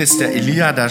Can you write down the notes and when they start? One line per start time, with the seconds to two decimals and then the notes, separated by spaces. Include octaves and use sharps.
0.10 D#4
0.19 C5
0.27 C4
0.35 G#3